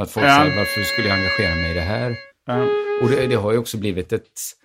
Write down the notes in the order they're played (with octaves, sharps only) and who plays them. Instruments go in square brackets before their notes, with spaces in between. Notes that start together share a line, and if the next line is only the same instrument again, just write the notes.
[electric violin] C#5 C7
[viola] G#4
G#4